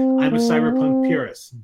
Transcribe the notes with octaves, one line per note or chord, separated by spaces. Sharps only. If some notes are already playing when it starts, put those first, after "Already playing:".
Already playing: C4
A#3
C4